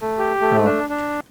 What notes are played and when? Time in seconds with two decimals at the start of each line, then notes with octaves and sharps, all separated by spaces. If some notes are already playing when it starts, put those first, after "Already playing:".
Already playing: A3
0.18 G4
0.41 A3
0.65 D4
0.89 D4